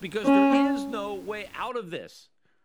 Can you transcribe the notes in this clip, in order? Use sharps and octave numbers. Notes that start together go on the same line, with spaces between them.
C#4